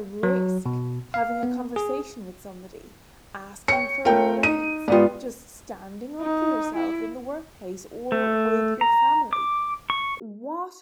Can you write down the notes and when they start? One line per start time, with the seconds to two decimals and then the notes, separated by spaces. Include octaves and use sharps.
0.23 F#3
0.66 B2
1.14 F5
1.43 B3
1.76 G#4
3.68 C#5 G5 C#7
4.05 A3 F4 A#4 G5
4.43 D#4 D#7
4.88 G#2 B3 F4 G4 D5
6.21 D#4
6.76 E4
8.12 A3
8.81 A#5
9.33 D6
9.90 C#6